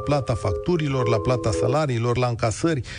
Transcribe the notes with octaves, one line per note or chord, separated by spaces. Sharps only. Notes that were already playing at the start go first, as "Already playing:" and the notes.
Already playing: G#4 C5 D6
G#4 C5
E4 G#4 B4 C6
E4 G#4 B4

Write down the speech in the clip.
plata facturilor, la plata salariilor, la încasări.